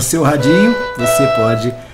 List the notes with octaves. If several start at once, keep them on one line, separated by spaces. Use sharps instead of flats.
B4
E5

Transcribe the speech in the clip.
seu radinho. Você pode